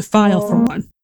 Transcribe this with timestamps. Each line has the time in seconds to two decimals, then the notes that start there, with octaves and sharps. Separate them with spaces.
0.18 G#3
0.48 A#3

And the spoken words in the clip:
file for one.